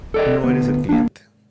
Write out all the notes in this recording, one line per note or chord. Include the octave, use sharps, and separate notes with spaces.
A4 D5 D#5
D2 B3
A#3 D4